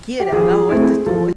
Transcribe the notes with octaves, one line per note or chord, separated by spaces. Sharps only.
G4
F3 G#4
A3 C4 E4
F3 A4